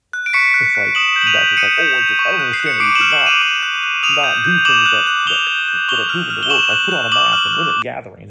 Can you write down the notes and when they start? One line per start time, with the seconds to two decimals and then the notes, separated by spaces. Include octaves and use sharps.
0.13 F#6
0.26 D7
0.33 C#6 B6 C#7
0.54 F#6
0.75 F#6
0.95 D#6 E7 F#7
1.16 G6
1.21 F#7
1.27 D#7 F7
1.36 G6
1.57 D#6 C#7 D#7
1.78 G6
1.98 G6
2.19 C#6
2.40 F#6
2.53 C7
2.60 F#6
2.66 C#7
2.80 D6 C7 D7
2.95 E7 F#7
3.01 F6
3.11 E7 F#7
3.21 F6
3.26 D#7 F7
3.42 D6 D7 E7
3.63 F#6
3.84 F#6
4.03 D#6 D#7 F7
4.24 G6
4.44 G6
4.65 D6 E7 F#7
4.86 F#6
5.07 F#6
5.27 D6 F7 G7
5.47 G6
5.68 G6
5.89 C#6 F7 G7
6.09 F6
6.30 F6
6.43 G7
6.50 C#6 E7 F#7
6.70 F#6
6.92 F#6
7.12 D6 E7 F#7
7.33 F6
7.52 F6